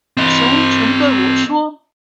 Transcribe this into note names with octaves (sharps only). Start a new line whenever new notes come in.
C4 D#5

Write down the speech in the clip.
：“神曾对我说，